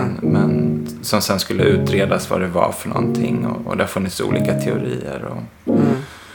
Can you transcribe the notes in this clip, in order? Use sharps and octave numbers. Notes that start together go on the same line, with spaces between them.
G#2 D#3 F#3 A#3
F#2 C#3 G#3
C#3 F#3 A#3 F4
C#3 G#3 D#4
G#2 F#3 A#3 C#4 F4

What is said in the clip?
men, men som sen skulle utredas vad det var för någonting och, och det har funnits olika teorier och, mm.